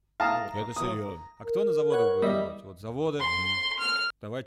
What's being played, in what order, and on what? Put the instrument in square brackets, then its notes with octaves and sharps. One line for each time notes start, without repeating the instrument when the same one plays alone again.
[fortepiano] F5 A5 D#6 [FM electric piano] A#5
[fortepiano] D#6
[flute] A#4
[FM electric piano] B4 C#5 F#5
[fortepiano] G3 [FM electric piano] D#5 E5
[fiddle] C6
F6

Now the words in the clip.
Ну вот, а Это кто- серьезно. А кто на заводах будет работать? Вот заводы, Мгм. давай